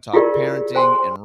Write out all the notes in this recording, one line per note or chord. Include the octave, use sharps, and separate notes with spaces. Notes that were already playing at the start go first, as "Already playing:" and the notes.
E4 F4 G4 G#4 A#4 D5
C5 G#5 C6